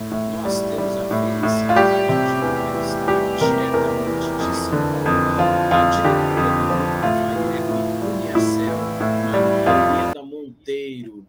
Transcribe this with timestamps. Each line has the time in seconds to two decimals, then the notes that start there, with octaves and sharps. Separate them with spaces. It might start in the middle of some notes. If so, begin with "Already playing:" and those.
Already playing: A2
0.12 A2
0.45 G3
0.78 G3
1.11 A2
1.43 A2
1.69 F4
1.76 G3 G4
2.09 C3
2.42 E2
2.75 E3
3.08 G3 G4
3.41 C3 A#4
3.73 E2 A#4
4.07 E3
4.40 F2
4.72 D3
5.06 F2
5.38 F3 F4
5.71 F2 F4
6.04 D3 G4
6.37 F2
6.70 F3
7.02 A2 F4
7.36 E3
7.69 A2
8.02 G3
8.35 A2 E4
8.67 E3
9.00 A2
9.34 G3
9.66 F2 F4